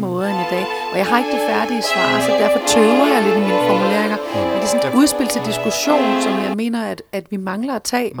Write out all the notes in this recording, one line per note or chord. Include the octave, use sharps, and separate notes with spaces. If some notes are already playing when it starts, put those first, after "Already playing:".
B3 F4 A4 A5
D4 A4 G#5
C4 G#4 E5
D5
A3 D4 F4 G#4
A4
D4 F4 A4 B4
C5
C4 E4 G#4 D5
B3 D4 G#4
E5
A3 C4 F4 G#4